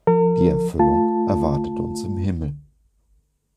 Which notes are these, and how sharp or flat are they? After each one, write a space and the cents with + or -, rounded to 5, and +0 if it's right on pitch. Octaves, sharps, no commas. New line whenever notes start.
F3 +0 A#4 -40
A3 +0 F4 +0 A5 +0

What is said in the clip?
Die Erfüllung erwartet uns im Himmel.